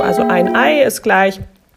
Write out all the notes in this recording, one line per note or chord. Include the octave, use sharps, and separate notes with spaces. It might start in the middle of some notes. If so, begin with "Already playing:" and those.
Already playing: G#4 E5 G5
A#3
F4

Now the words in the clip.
Also ein Ei ist gleich